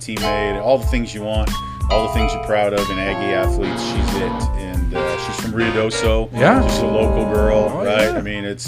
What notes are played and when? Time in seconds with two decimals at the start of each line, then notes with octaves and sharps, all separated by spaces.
0.21 A4 E5 F#5 G#5 C6
1.53 C#6
1.90 G#4 E5 F5 G5 B5 D#6
2.18 A4 F5 F#5 D#6 D7 D#7
2.79 C#5
3.06 C3 F3
3.64 A#2 C#3
4.13 B4 D5 A5
4.95 G#3 A#3 F4 G4
5.60 F3 F#3 B3 C4 D#4 F4
5.91 A#3 B3 C#4 D4 A#4
6.34 D#2 G#2 C3 G3 G#3 G#5